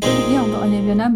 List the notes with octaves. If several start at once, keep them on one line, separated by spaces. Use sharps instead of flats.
A#2 G#3 C4 D#4 G#4